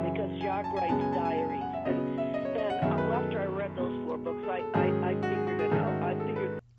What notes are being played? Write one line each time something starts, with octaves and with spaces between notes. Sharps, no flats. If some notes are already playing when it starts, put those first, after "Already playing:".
Already playing: F#2 C#3 E3 E5
G#5
G#5
A5
G#5
F#2 C#3 G#3 B3 A5
G#5
A5
G#5
A5
G#5
F#5
E5
C#3 F#3 B3 D#5
E5
D#5
C#5
D#5
F#5
F#2 D#3 G#3 B3 E5
B4
A4
B2 G#3 B3
G#4
A4
A4
G#2 D#3 F#3 C#4 G#4
G#4
G#4
F#4
G#4
F#4
G#4
G#2 D#3 A3 C#4 A4
F#4
G#4
A4
B4